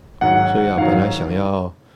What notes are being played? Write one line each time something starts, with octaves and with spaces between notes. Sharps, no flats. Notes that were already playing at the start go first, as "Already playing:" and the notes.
G#2 D#3 F#3 F#5
G#2 D#3 F#3 F5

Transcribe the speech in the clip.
所以啊本来想要